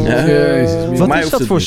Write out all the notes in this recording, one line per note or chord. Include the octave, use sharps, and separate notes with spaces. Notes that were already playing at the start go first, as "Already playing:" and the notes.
Already playing: D#3
E3
F3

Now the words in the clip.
Ja? Jezus, wat is dat voor niet.